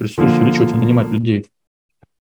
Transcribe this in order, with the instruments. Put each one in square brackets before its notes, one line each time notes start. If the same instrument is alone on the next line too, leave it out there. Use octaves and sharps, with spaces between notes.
[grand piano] D3 F3 A#3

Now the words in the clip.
ресурс увеличивать и нанимать людей.